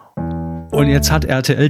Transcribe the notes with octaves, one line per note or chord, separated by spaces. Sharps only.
E2
D2 A3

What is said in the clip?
Und jetzt hat RTL